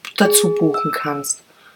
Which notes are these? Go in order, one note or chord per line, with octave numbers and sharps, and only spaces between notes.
G#4
E6